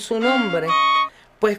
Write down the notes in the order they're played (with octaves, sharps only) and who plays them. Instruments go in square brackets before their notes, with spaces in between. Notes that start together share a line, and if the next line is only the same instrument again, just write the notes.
[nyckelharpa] C#4 F5
[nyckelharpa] D#5 [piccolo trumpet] C#6